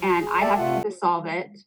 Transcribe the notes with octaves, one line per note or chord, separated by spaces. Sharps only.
G#4
G4 A4 D5 E5 A5
C3 A3 F4 F#5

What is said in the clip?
and I have to solve it